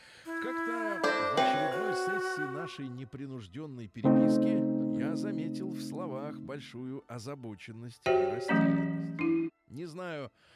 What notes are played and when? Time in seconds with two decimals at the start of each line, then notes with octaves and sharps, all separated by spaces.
0.25 E4
1.04 D4 A4 C5 E5
1.37 C4 F#4 B4 C#5 E5 G5
1.72 F#4 C5
4.04 C#3 A3 C4 D#4
8.06 F#4 G4 C5 C#5 E5 G5
8.48 E3 F#3 A3 C#4 D5
9.19 D4 E4